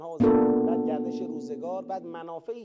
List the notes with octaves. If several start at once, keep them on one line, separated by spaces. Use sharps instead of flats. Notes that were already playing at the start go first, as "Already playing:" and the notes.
A#3 B3 D4 F4 A4 A#4